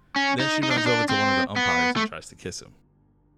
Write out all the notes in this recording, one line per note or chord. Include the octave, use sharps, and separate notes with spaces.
C#4
D#4
D#4
D4
D#4
D4
C4
B3
A3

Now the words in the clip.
Then she runs over to one of the umpires and tries to kiss him.